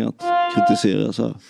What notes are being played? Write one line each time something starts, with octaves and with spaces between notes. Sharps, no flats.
F4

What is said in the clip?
att kritisera så här.